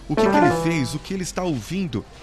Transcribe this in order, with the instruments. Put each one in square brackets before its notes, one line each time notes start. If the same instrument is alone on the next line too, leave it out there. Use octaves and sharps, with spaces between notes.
[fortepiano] A3
G3
D4
F4
E3